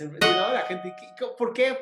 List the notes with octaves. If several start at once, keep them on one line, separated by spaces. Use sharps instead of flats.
D#5 F#5